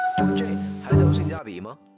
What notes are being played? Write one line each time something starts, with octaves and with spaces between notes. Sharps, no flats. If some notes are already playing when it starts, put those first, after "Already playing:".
Already playing: F#5
F#2 D3 G3
F#2 D3 G3